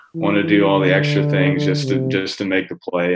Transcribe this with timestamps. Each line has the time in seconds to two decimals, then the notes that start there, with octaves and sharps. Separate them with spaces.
0.15 E3
0.43 E3
0.71 D3
1.55 D3
1.83 C3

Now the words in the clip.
want to do all the extra things just to just to make the play.